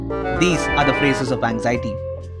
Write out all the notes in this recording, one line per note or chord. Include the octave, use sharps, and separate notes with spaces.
G3
F#3
F3
E3 D4 G4 B4 D5
D3
G#3